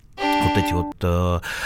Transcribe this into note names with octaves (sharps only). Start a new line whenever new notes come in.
D4 G4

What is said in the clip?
вот эти вот э,